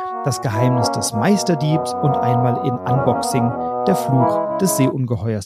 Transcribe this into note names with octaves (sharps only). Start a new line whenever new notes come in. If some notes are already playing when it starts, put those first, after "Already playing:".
Already playing: F#4
A#3
A#2
B2 E4
A#3
C#4
B2
B2 A#3
B2
B2
F#2 B3
F#2
A#3
F#2
F#2
F#2
E2 B3
C#4
A#3 B3
C#4
B3
E2 C#4
B3
B2 C#4
B3
B2
A#3
E3
G#3 E4
E4
C#3 E4
G#3 E4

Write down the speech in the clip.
Das Geheimnis des Meisterdiebs und einmal in Unboxing Der Fluch des Seeungeheuers.